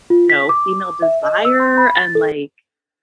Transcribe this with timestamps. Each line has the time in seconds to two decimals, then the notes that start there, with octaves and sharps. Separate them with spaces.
0.10 F4
0.30 B6
0.49 D6
1.02 E5
1.23 D#5
1.45 E6
1.60 C6
1.78 B5
1.96 A6
2.15 A4